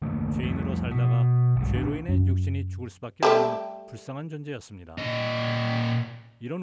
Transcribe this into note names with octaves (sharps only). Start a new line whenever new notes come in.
D#3 A3 A#3
F2 A2
B2
G1 C2 G#2
D1 A#1 D#2 D4
F#2
G3 A3 G5
A#2 D#5